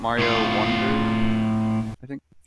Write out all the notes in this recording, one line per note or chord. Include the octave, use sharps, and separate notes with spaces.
A2 F4